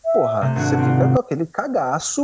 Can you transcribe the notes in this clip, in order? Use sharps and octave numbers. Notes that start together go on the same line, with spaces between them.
E5
C3 A3
G#1 D4 F#4
C4 F4
D#4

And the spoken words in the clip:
porra, você fica com aquele cagaço.